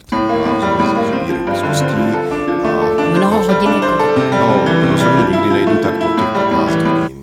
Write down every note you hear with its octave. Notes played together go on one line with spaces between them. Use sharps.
A2
A#3
A2
G3
A2
A#3
C4
F3
G2
D3
C4
F3
A4
D4
F3
A3
A4
D4
C5
A4
G3
D4
C5
A4
C3
G3
C3
E3
C3
G3
F3
E4
F3
A3
F3
E4
A2
G3
A2
E3
A2